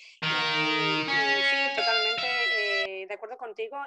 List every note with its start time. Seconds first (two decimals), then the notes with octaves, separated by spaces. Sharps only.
0.23 D#3
1.08 C#4
1.78 F5
2.18 E5